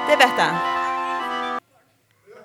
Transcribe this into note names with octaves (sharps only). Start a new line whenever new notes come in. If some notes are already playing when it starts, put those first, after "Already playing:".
Already playing: B3 D4 F4 B5
C4 F4 A5
B5
A5
G5
A5
A5
B3 E4 G4 B5
B5
D6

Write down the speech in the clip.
Det vet jeg.